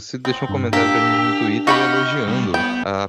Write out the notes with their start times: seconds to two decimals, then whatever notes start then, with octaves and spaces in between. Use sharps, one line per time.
0.25 C4
0.49 G2
0.73 A#3 D4 G4 E5
1.67 F#4 G4 D#5 F5 B5 C#6
2.27 C#2 G3
2.54 B3 G5